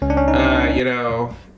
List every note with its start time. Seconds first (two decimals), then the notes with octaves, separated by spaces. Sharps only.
0.02 C#2 C#4
0.10 D4
0.17 C#4
0.28 D#4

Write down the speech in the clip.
uh, you know,